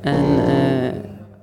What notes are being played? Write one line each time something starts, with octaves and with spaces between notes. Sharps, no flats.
A#1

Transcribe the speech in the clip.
En eh,